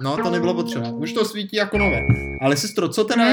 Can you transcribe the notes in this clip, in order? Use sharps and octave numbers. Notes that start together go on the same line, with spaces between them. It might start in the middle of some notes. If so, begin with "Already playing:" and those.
A#3
C#2 C#7 D7